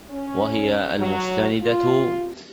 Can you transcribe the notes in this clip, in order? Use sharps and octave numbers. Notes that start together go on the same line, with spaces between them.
C#4
F#3
F4